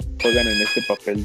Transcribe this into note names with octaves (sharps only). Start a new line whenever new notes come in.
G#6 D#7